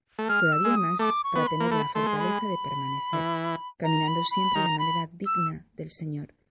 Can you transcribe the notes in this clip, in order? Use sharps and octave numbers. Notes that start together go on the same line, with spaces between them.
A3
G#3 F6
E6
G#3
D#6
A3 D6
C#6
B3
B5
A#3
A3 B5
A3 C6
G#3
B5
E3
A#5
B5
B5
D#3 A#5
B5
E6